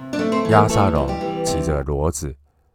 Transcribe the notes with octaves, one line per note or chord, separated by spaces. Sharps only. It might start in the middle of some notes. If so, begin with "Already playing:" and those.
Already playing: C3
D4 D5
A3
C4 C5
E3
A#3 A#4
E3 A3 A4
C3
G3 G4
E3
C3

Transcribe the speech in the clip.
亚沙龙。骑着骡子，